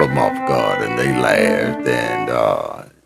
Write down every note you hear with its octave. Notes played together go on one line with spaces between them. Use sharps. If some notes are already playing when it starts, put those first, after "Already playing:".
Already playing: B4
C4
C4
B4
F#4
D4
A3
D4
D4
F#4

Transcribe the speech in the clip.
them off guard, and they laughed. And uh,